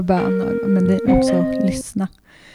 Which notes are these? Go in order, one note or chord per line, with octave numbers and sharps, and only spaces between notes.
A#4
C4 F#5
D#5